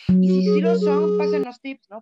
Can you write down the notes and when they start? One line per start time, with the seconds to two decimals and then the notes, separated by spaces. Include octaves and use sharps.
0.09 F#3
0.27 F#4
0.45 G#4
0.63 A#4
0.81 G#4